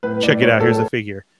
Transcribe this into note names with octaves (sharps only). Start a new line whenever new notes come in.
A2 B4
A2 D5
A2 C#5
A2 A4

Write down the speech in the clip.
check it out. Here's the figure.